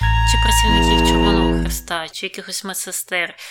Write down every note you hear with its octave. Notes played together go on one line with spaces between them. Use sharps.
A1 A#5 G#6
E2